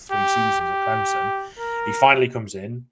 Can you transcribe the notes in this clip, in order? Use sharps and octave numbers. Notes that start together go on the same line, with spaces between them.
G4
G4
A#4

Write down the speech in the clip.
three seasons at Clemson. He finally comes in.